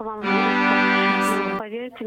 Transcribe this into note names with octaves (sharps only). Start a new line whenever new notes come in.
G3 B3 D4 G4